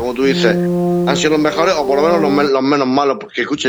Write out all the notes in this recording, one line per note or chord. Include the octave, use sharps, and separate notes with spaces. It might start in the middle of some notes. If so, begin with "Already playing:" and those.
F3
G3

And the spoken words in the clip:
como tú dices, han sido los mejores o por lo menos los, men- los menos malos, porque escucha,